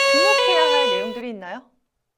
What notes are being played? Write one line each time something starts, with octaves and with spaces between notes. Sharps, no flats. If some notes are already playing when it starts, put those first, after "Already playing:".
Already playing: C#5
B4